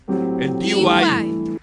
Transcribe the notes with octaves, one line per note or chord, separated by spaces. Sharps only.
A2 F#3 C4 G4
G2 E3 A3 E4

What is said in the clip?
El DUI.